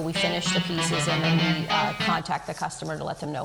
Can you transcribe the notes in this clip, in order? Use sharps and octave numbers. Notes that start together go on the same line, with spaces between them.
G3
F#3
E3
D3
D#3
E3
F3
G#3
A3